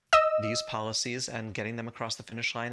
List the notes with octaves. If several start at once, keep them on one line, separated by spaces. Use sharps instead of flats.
D#5 E6